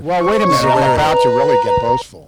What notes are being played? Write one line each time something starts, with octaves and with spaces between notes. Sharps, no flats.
C5 C#6
C5
C#5 C#6
D#5
D#5 A#5
A5
D#5 A#5
B4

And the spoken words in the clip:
Well, wait a minute, I'm rarity. about to really get boastful.